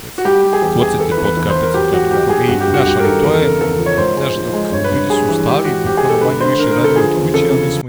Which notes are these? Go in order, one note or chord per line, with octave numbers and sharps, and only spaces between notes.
F#4
G3 G4
G3
G#4
E2 G4
E2 G#4
E2 A4
B4
E2
B4
E2
C5
E2
A#4
F#3 G4
F#3 F#4
F#3 G4
F#3 G#4
G2 F#4
G4
G2
F#4
G2 G4
A#4
D#3 A4
E2 A#4
A4
C#3 A#4
E2 A4
F3
C#5
G#2 C5
G#3
F3
G#3
G2 C#5
B4
G2
G3 G#4
E3
G#3 G4
E3 F#4
G#2 G4
G#4
G#3
A4
D3 B4
D3 C5
D3 A#4
A#4
D3
A4
F3 G#4
E2
C#3 A4
C#3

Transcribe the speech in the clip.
recimo. Kucajte pod kapicom. Da, i, znaš, ali to je, Znaš, dok ljudi su stali, bukvalno manje više radili od kuće, a mi smo